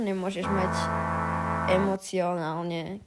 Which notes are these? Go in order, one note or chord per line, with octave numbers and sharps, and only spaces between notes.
F2 E3 A3